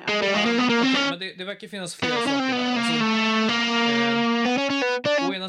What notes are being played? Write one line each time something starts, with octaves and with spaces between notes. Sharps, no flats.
G#3
G3
G#3
A#3
B3
A#3
C4
C#4
B3
A#3
C#4
C4
B3
A#3
A3
A#3
B3
C#4
C#4
B3
D4
C#4